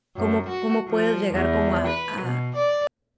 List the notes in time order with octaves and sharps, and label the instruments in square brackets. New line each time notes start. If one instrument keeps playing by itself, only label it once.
[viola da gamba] F#2
F#4
F3
E2
B4
B2
D5